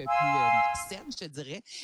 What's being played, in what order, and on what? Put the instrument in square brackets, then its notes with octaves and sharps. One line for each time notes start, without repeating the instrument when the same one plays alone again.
[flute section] F5 G#5 C6 E6